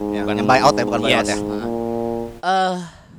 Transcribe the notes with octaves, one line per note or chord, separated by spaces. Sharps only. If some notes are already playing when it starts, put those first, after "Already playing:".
Already playing: G#2
A#2